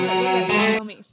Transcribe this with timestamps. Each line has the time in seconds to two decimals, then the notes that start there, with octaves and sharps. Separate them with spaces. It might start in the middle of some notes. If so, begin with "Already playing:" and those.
Already playing: F#3
0.49 G#3
0.59 A3